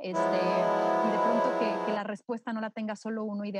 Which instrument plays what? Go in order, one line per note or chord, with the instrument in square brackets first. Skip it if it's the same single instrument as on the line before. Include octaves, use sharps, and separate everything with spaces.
[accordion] F3 F#3 G#3 B3 E4